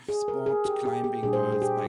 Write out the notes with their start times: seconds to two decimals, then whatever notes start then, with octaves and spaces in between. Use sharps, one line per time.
0.09 G#4
0.28 A#4
0.46 G#4
0.65 G4
0.85 G4
1.04 G4
1.23 A#2 G3 D4 G#4
1.33 C5
1.52 G#4
1.62 G4